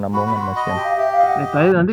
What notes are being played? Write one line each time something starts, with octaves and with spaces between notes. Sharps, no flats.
F#4 B5
B5
F#4
C6
D#5 B5
A5
G4
F5
G4 E5
F5
D#5
F#5
G4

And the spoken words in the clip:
Lamongan masian Nah, tadi nanti